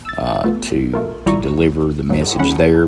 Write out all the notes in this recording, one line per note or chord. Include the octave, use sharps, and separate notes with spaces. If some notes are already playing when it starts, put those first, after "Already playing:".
E6 A6
A3 B3 F4
B2 A3 F4 A#4
G#1 G3 E4 F4 A#5 C#6
G2 F#3
F#3 C#4 F#5 B5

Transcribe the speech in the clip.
uh, to to deliver the message there.